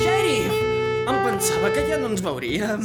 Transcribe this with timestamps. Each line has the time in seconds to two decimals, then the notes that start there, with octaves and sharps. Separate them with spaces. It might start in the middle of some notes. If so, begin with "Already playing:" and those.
Already playing: A4
0.49 A4
1.09 G4
1.41 A4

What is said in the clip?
Sheriff! Em pensava que ja no ens veuríem.